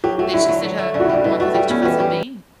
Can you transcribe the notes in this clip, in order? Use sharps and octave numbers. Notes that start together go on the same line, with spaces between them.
F#3 G4
A3 F#4
D3 E4
F#3
F#3
A3
C#3 D4
F#4
E4
G3 D4
B2 E4
A3 F#4
G3 G4
B3 C#4
F#4
E3 G4
G3